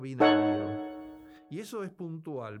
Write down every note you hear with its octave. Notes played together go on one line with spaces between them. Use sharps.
D#4 A4 C#5 F#5